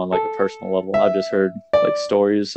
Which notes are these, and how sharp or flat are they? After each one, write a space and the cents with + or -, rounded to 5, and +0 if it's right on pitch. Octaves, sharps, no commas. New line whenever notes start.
A4 -5
E5 +0
D5 +0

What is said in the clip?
on like a personal level. I've just heard like stories